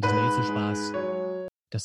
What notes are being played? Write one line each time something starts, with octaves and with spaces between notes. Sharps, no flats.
G#2 B4
G#3
F#3 C#5